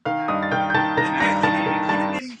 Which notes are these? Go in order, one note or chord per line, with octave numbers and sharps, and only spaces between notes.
D#3 F5 F6
G2 D#5 D#6
A6
D#3 G5 G6
G6
D#3 A5 A6
D#3 A#5 A#6
G2 A#5 A#6
D#3 A5 A6
D#3
G2 A5 A6